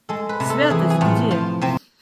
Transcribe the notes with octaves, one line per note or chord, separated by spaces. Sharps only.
G#3 A4
B4
C3
A4
E3 G#4
G#4
A2 F4
F3 F4
C3 C4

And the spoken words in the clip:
Святость где?